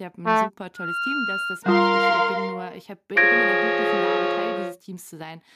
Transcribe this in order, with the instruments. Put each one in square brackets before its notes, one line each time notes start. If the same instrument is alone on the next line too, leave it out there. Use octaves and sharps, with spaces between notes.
[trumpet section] A3
[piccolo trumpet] F6
[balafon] G3 F4 [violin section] A#4 F5 C6 [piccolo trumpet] F6
[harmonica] F3 C#5 [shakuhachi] G#4 [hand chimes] G#6 A#6 D7